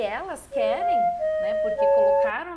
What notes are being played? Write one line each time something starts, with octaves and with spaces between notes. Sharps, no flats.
C#5
F5
D#5
C#5 A5